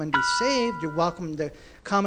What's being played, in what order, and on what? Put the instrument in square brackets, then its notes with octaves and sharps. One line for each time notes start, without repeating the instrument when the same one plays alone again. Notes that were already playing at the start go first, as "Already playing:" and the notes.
[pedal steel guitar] B5 F6 F#6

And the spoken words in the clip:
and be saved. You're welcome to come